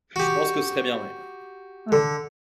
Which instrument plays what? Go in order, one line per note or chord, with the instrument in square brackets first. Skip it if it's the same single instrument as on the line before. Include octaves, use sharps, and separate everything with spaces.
[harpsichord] F#4 G4
[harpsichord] D3 [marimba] A4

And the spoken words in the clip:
Je pense que ce serait bien, oui. Ouais.